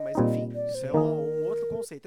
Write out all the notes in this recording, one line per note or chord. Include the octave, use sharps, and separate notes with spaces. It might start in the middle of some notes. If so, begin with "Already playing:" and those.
Already playing: D#5
A#2 G3 C4 D#4
D5
C5
D#3 A#3 D#4 G#4 A#4 D#5